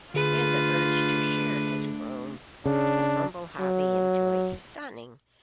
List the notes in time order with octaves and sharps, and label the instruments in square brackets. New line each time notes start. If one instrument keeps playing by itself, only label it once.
[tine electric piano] D3 G#4 [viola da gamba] A3 D4 [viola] F4 [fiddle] B4
[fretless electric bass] C#3 [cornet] D4
[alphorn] F#3